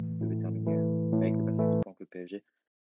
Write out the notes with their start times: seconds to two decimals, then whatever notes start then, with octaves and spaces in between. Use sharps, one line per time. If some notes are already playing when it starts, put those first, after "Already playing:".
Already playing: A2 E3 A3
0.21 A2
0.66 E3 A3
1.12 A2
1.59 E3 A3